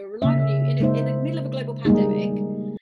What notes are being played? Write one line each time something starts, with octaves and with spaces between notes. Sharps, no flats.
C#3 A#3 C#4 E5
G#3 A#3 D#4 C5 E5
G3 G#3 A#3 D#4 G#4